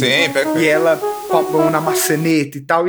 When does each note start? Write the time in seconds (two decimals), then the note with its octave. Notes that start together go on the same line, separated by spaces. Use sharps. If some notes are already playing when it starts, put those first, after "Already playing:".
0.17 C#4
0.44 D#4
0.73 F#4
1.02 G#4
1.30 F#4
1.58 E4
1.87 F#4